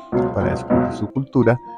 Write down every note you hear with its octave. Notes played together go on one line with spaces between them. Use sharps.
C#2 B2 F#3 B3
C#2 B2 F#3 B3
C#2 B2 F#3 B3